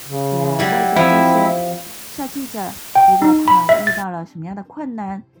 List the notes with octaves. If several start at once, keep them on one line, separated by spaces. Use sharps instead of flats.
C#3
F#3 G3 E4
F3 C4 E4
G5
D#4
B5
E5
A6